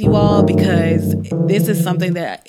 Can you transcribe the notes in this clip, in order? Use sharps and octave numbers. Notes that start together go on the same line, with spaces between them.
C2 A2 C3 D#3 E3
G2 D#3 F#3 A3
D3 E3 F3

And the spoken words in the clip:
you all because this is something that